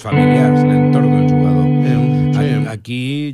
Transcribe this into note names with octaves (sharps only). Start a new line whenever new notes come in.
D3 B3